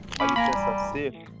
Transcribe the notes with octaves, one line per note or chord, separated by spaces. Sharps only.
C#4 B5 D6
A#3 G#5 A#5 B5
G3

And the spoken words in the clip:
a licença C,